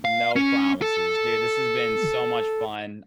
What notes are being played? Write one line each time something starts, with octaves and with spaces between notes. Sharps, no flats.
F5
C#4
A4